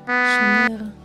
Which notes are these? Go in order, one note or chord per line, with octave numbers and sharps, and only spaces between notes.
B3